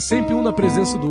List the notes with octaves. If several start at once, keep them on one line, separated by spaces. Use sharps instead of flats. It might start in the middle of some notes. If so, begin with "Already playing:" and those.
D#4
B3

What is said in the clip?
sempre um na presença do